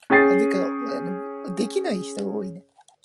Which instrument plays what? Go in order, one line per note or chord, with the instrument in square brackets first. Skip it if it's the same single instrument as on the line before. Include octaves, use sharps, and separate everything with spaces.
[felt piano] C#4 G#4 G5 A6 C7